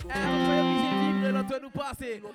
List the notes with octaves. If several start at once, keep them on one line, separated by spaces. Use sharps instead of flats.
G3
F3 C4
G3